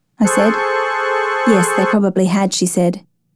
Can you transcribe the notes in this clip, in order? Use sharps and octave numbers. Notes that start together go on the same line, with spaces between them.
G#4 A4 C5 C#6 F#6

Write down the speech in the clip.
I said. Yes, they probably had, she said.